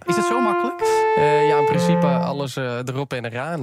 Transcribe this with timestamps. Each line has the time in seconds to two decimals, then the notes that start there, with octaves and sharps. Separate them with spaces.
0.08 F4
0.82 A4
1.74 F3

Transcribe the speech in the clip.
Is het zo makkelijk? Eh, ja, in principe alles eh, erop en eraan.